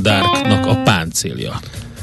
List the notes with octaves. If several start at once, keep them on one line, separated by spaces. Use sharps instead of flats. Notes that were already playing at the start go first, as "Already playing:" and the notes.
C#4
F4
C#4
C4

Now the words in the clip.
d'Arc-nak a páncélja.